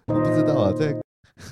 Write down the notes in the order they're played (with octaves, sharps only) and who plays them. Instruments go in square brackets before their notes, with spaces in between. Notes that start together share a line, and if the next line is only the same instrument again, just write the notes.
[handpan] A#2 D#3 D#4 E4 C5 D#5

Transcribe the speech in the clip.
我不知道啊，在